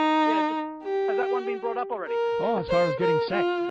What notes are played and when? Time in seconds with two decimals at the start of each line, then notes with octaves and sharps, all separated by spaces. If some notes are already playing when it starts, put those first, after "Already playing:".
Already playing: D#4
0.83 G4
2.07 A#4
2.69 C5
3.00 A#4
3.31 F4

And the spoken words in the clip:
yeah, just has that one been brought up already? Oh, as far as getting sacked.